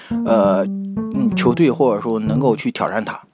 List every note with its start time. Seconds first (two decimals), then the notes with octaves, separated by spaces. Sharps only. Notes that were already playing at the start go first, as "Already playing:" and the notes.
0.11 A#3
0.28 G#3
0.45 G3
0.97 A3
1.14 G#3
1.32 F#3
1.48 E3
2.27 D#3
2.35 D3